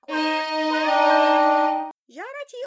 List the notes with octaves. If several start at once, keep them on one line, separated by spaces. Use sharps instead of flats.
D#4 D#5
D4 G5